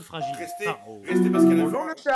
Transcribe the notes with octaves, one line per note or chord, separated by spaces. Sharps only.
F5
F#3 B3 F4 F#4
C#3 F#3 E4 E5 D6 E6